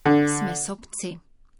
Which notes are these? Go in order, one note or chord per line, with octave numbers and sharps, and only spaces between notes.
D3